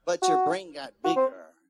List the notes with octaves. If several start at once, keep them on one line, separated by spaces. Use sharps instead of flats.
F#4
F#4
C4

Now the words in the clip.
but your brain got bigger.